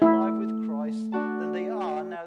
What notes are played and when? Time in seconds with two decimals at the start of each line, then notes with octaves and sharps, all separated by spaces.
0.02 A3 E4 E6
1.12 D4 F#4 A5